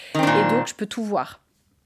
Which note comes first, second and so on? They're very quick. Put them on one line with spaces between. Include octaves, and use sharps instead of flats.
D#3 C4 D4 A#2